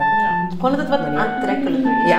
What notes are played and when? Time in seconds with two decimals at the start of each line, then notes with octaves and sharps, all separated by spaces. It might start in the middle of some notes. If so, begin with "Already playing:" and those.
Already playing: F#3 A5
0.30 F3
0.42 F#3
0.66 A3
0.90 A#3 F#5
1.37 C4
1.50 C#4
1.61 C#4
1.74 C4
1.85 A#3 A5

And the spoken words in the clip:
Ja. Gewoon dat het wat Manier. aantrekkelijker is Ja.